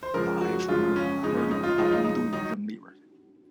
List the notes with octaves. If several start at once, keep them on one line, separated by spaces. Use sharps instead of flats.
C5
F#2 C#3 F3 G#3 A#4
F#4
F#2 C#3 F3 G#3 F4
C#4
F#2 C#3 F3 G#3 D#4
C#4
D#4
F4
F#2 C#3 F3 G#3 D#4
F4
D#4
D#4
D#3 F#3 D#4